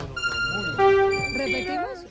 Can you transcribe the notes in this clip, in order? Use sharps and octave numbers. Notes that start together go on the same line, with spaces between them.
F6
G4
D7